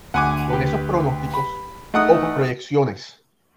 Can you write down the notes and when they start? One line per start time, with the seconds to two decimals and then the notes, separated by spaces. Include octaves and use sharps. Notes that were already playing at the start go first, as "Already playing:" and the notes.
0.14 D2 F#5 G#5 D6
0.49 G4 B4
1.34 B5
1.94 A3 D#4 F#5 D#6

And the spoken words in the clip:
con esos pronósticos o proyecciones,